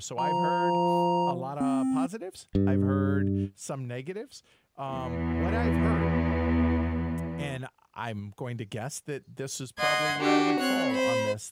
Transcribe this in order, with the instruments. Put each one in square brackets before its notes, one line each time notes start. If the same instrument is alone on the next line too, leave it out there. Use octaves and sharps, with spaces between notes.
[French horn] F3 [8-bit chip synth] A#5
[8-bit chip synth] C4
[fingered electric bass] G2
[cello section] E2 E3 B3
[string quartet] D#5 F#5 C6 G#6
D4 F#4 G4
C4 C#5 F#6
C5 B5